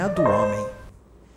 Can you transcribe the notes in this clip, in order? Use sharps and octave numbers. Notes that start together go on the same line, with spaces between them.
D5
D#5
C5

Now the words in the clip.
a do homem.